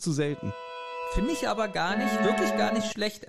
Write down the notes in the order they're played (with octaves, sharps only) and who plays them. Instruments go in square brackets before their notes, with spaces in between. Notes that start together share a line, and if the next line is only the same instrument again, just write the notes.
[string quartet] B4 E5
[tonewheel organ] G#3 E5 [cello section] A3 A4 C#5 [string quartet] F#4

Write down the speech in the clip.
zu selten. Finde ich aber gar nicht, wirklich gar nicht schlecht.